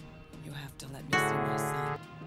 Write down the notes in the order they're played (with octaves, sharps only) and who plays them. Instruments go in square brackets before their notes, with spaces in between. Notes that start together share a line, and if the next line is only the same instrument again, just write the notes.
[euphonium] A2 [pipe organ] D3 G#4 [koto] F#4